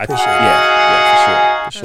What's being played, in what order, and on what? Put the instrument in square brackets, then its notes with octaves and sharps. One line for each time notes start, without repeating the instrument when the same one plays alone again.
[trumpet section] D#4 F#4 G#4 F5 F#5 G#5